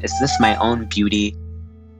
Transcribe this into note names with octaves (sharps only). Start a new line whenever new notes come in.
G5
F#5
G5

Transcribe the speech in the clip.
Is this my own beauty?